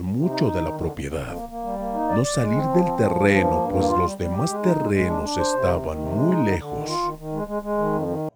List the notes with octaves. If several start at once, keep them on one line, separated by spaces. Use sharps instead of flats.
C3
D#4
D#4
D#3
D3
F2
F2
F2
A#3
A#3
G3
A#3
D#4
D5
D5
G#3
C4
F3
C4
F3
G2
F3
A#3
G2
A#3
F4
G3
G3
G4
G#3
D#4
G#3
G#3
D4
D4
C5
C3
D#3
D#3
C3
G#3
D#4
D3
D3
D#3
F4
D#3
D#3
G#3
G#3
G#3
D#3
F2
D#3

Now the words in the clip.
mucho de la propiedad. No salir del terreno, pues los demás terrenos estaban muy lejos.